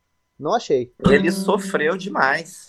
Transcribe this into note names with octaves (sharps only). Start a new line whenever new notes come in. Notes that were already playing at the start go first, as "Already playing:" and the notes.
F#3 G3